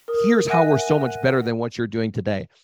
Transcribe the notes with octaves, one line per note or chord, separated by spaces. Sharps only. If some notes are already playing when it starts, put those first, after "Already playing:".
A#4 D#6
E5 F#5 G#5 F#6 A#6 D#7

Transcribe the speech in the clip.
here's how we're so much better than what you're doing today.